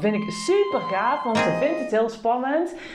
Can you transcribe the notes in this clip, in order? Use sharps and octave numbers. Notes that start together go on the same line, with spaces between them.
C6
A#3 C4 G#4 D#5